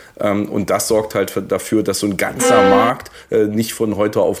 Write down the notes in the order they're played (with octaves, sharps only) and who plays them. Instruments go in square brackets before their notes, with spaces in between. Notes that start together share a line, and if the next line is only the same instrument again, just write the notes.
[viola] C4 [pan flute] B4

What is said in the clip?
Ähm, und das sorgt halt dafür, dass so ein ganzer Markt nicht von heute auf